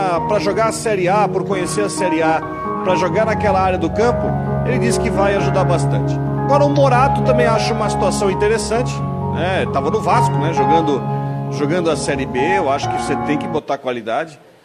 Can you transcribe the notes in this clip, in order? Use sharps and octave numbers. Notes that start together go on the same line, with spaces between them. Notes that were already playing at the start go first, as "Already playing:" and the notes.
Already playing: D#3 A#3
D#2 A#5
D#3
D#3
D#3
F#3
A#3
D#3 C#6
D#3
D#4 A#5
D#4
D#4 C#6
G#3
D#3 A#5
F#2
C#2 G#5
C#2
F#5
C#2
D#5
C#2
C#3 F#5
C#2
F#3
C#2
D#4
C#3
C#3
C#3
D#4
G#3
G#5
C#3 A#5
C#3
C#2 G#5
C#2
D#5
C#3
F#5
G#3
C#2 G#5
G#3
C#2 A#5
C#2
C#3 C#6
F#2
G#3 A#5
G#3
G#3 C#6
G#3
C#3 A#5
C#3
G#3 G#5
G#3
C#3
G#3
G#3
C#3
D#2
D#2
A#2 G#5
A#2
A#2 F#5
C#4
C#4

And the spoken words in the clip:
para jogar a Série A, por conhecer a Série A, para jogar naquela área do campo, ele disse que vai ajudar bastante. Agora o Morato também acho uma situação interessante. Estava né? no Vasco, né? jogando, jogando a Série B. Eu acho que você tem que botar qualidade.